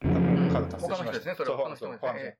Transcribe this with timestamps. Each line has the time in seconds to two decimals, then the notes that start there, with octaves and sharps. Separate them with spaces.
0.04 F2 C#3 F#3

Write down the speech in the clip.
このカード達成しました。ですね、それは他の人ですね。